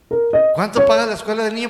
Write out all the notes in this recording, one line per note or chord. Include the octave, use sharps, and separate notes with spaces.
A#4
D#5
C#5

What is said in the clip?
¿Cuánto paga la escuela de niño?